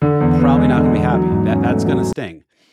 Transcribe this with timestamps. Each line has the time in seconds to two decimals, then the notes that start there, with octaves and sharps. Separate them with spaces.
0.02 D3
0.21 E2
0.39 B3
0.57 G#3
0.76 D3
0.94 E2
1.13 F#3
1.31 G#2
1.50 C#4
1.69 A3
1.87 F#3